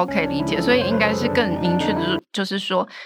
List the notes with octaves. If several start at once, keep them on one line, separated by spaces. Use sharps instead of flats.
C#2 C#4
F3 D4
C#2 E4
G#4
C#3 A4
F#2 C#5
C5
F#3
B4
F#2 A4
G#4
D3
D4
F2
G3
D#4
F2 D4
D3 D#4
G3 E4